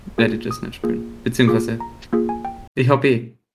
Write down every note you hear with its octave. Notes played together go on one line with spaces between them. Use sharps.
A#3 F4 G#4
D#6
A#3 F4 G#4
A#3 F4 G#4 D6
A#5
A#3 F4 G#4
G#5
G5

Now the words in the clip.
werde ich das nicht spielen. Beziehungsweise, ich habe eh